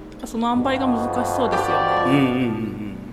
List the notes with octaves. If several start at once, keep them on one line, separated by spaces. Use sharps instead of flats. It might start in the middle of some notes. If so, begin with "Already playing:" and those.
F2 B2
G4 D5 D6
F3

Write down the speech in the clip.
その塩梅が難しそうですよね。うんうんうんうん